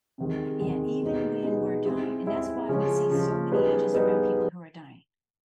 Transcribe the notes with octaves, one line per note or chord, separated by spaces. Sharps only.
C3 D#3 G#3
C3 D#3 G#3
B2 G#3 B3 D#4
B2 G#3 B3 D#4
G#3 C4 E4 G#4
G#3 C4 E4 G#4
C#3 F3 G#3 C#4
C#3 F3 G#3 C#4
G3 B3 D#4 G#4 B4
G3 B3 D#4 G#4 B4